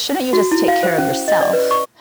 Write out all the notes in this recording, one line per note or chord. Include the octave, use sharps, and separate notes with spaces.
F#4
E4
F5
C5
C#4
D#5
D5
B4
C#6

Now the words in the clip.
shouldn't you just take care of yourself